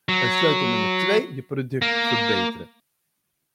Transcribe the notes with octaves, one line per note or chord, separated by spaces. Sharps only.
F#3
A#3